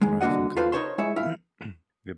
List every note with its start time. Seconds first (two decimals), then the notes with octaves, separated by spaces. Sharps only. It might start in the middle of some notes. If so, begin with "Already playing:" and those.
0.01 D#3 G#3
0.21 C2 D3 A#3 F#4 D#5 F#5
0.57 F4 A4 B4 C5 F5
0.72 D#4 A#4 C5 C#5 A5 C6
0.98 G#3 E4 G#4 C#5 E5
1.16 E4 E5 F5